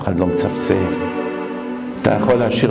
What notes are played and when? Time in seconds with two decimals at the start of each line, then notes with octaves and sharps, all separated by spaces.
0.16 F#3 B3 D4 A4
0.60 A#4
1.94 G3 C4